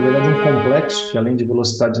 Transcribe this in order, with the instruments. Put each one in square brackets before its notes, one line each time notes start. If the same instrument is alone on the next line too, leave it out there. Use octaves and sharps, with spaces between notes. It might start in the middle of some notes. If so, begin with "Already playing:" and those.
Already playing: [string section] G#3